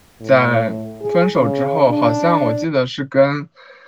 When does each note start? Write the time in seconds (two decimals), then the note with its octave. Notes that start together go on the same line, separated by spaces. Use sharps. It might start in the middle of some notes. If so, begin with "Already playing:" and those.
0.21 A2
1.02 G#4
1.40 C#3
1.89 D4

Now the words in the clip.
在分手之后，好像我记得是跟。